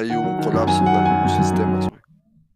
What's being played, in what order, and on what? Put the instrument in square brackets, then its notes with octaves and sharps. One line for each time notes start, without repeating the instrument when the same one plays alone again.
[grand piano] D#3 F#5
F#3
D#3
F#2
F#3 G#5
F#3
F#5
D#3
F#2 G#5
F#2
F#2
F#3
F#3